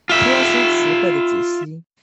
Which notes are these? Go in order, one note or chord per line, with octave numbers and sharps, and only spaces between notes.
F4 E5